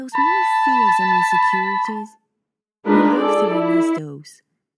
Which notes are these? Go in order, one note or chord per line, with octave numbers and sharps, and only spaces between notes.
A5 B5
G#3 D4 D#4 F4 A#4 B4
G#4 A4 D5
E4